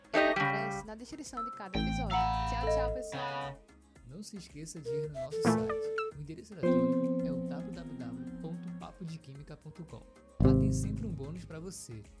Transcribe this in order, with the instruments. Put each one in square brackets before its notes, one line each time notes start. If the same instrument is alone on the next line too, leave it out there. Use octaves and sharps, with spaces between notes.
[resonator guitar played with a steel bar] A3 D#4 G4 D#5
C#3 G3
[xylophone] E6
[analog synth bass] A1 [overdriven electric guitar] G5
[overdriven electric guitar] F5 B5 [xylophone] F#5 A#5 E6
[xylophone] A4 D#5
[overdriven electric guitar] C#3
[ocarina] A#4
E5
A4
[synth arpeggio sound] A#2 E3 A3
D5
E6
[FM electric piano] F3 B3 C4 [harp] C5
[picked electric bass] G#1 C3